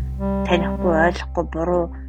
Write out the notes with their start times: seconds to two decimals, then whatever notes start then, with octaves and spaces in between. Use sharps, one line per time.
0.16 G3
0.47 G3
0.77 G3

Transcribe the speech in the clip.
танихгүй ойлгохгүй буруу